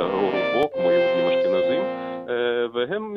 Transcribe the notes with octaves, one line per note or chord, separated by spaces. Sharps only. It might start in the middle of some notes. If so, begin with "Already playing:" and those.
Already playing: C3 D#3 A#3
D5
C3 F3 C4 C5
A#2 F3 C4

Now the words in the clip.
רובו כמו יהודים אשכנזים, והם